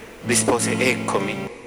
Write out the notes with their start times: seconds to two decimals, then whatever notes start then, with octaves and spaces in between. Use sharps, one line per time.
0.21 A2 E3
0.57 A2 F3 C#4
1.11 C#3 G3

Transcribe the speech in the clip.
rispose, eccomi,